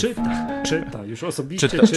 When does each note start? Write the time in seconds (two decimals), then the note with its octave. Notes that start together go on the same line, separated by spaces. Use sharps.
0.17 D#2
0.48 C#4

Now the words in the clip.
Czyta, czyta, już osobiście Czyta- czyta.